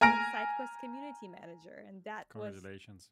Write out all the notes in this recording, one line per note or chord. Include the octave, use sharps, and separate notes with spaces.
G#5 A#5 F6 A#6 D7